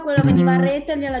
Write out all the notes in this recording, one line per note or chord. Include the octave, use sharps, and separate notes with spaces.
D3
C#3
F#2
F3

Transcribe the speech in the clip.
quello veniva a rete e gliela